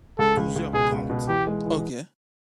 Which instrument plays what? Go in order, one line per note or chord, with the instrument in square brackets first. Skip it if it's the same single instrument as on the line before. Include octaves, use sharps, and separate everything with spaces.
[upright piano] C#2 [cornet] A4
[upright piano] C#2
C#2
[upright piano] B2 [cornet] G#4
[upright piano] C#2
B2
[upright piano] E3 [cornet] G4
[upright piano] G#3
E3